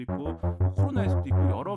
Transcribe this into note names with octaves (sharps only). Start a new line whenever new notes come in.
F#2
E2
F2
F#2
G2
G2
F#2
F2
F#2